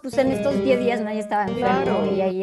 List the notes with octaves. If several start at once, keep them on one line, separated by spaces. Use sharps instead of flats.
A#3
G3
G#3
G3
G#3
A#3
G3
G#3
G3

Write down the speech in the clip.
pues en estos 10 días nadie estaba enfermo y ahí